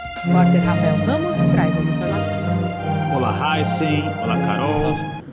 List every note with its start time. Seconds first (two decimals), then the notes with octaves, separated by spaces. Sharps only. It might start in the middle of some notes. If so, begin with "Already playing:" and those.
Already playing: F5
0.22 F2 C#3 F3
0.58 G#2 D#3 D#5
0.95 G2 D#3
1.31 D#2 C#3 F3
1.67 D#2 D#3
2.04 G2 D#3 F5
2.40 G2 F3
2.76 G2 D#3 G5
3.13 G2 F3
3.49 G#2 F3 F5
3.85 G2 D#3
4.21 F2 C#3 F3 G#5
4.58 G#2 D#3